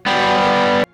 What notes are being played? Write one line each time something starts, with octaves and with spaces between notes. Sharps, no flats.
G3 B3